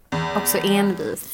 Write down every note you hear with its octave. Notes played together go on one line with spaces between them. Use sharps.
E2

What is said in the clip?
Också envis.